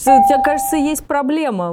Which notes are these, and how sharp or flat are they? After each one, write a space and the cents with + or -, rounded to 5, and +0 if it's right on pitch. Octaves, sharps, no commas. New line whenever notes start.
G5 +25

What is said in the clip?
Что, у тебя, кажется, есть проблема.